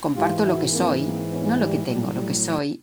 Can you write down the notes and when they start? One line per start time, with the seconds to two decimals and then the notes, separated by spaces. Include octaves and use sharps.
0.15 G#2 E3 F4 G4
0.43 E4 F#4
0.72 A#3 C4
1.01 A#3 C4
1.30 B3 C#4
1.57 G3
1.86 A2 F#3 G3
2.15 G3